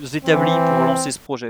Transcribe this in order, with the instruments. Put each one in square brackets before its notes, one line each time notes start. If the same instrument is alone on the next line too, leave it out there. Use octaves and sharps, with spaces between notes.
[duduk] E3 [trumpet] C4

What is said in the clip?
établi pour lancer ce projet